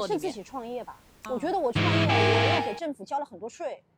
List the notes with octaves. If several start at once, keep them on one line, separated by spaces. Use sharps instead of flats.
G#2 E3 G#3
E4 G4 A#4 G#5